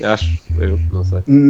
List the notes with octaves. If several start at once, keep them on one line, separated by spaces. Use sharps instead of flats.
E2
E2
F#2